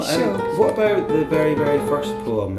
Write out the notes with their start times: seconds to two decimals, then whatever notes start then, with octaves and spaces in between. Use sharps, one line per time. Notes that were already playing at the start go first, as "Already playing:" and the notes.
0.15 B2 B4
0.34 B4
0.38 G3 A#4
0.62 G3 A4
0.86 B2 G#4
1.09 B2 A4
1.32 G3 B4
1.57 B2 A#4
1.66 A4
1.78 G#3 G#4
1.87 A4
2.04 G#3